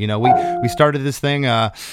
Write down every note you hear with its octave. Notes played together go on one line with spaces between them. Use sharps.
F#5
F3 F5